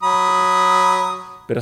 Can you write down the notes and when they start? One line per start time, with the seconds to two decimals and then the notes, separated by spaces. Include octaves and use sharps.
0.03 F#3 B5 D#6